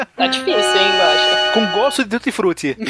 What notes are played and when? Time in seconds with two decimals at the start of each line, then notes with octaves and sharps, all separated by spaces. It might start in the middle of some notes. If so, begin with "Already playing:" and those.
0.18 C4
0.52 F#4 D#5 G#5 F#6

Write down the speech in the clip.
tá difícil, hein, Guaxa? Com gosto de tutti-frutti.